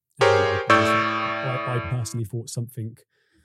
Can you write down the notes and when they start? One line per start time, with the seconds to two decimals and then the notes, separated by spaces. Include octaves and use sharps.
0.21 G4 G#4 A#4 C5 C#5
0.70 A2 D5 C#6 E6 G6